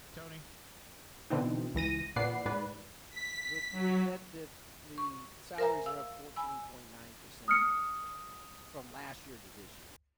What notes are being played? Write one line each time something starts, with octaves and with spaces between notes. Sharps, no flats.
B2 D3 E3 C4 D#4
C#2 E3 A#6 D#7
A#2 B4 D5 F#5 C7
G#2 B4 D5
B6
F#3
C#6
A#4 C5 E5 G#5 A#5
F5 E6
G#5 B5 E6
D#6 F6 C#7